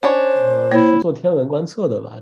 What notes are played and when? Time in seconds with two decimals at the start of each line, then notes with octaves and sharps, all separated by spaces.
0.03 C#4 D4 C5 C#5
0.71 A#3 E4 C#5